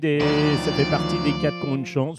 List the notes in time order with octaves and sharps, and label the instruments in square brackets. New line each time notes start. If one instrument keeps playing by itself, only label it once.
[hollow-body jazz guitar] D2 [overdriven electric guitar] D#3 F#3 [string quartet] F3 [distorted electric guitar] D5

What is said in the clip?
des. Ça fait partie des 4 qui ont une chance,